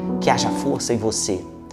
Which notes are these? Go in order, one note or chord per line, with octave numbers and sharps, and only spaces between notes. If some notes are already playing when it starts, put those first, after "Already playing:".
Already playing: F#3
B3
D4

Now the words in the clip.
que haja força em você